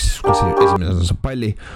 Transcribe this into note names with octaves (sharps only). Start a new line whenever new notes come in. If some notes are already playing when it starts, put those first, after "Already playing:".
A#3 D4 G4
G3 C#4 G4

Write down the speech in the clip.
siis kas esimene saab palli,